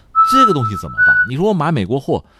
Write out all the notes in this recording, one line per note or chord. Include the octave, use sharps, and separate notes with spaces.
E6
F#6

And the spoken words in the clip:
这个东西怎么办？你说我买美国货，